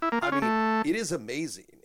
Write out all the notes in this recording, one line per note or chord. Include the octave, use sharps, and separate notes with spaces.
E4
A#3
F4
C#4
A3